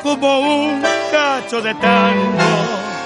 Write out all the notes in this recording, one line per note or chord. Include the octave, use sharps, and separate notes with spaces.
G3 B4
E3